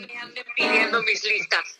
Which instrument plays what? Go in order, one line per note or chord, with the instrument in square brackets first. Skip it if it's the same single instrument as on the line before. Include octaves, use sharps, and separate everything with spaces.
[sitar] G#3 D4 G4 [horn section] A3 B3 D#4